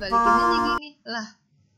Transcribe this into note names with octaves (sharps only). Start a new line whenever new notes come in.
A#3
F4
A#3
F4